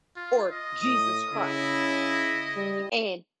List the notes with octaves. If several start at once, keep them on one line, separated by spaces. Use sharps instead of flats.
F4
D#5
A2 D#6
C#3 E4 D#5
G3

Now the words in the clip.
or Jesus Christ. And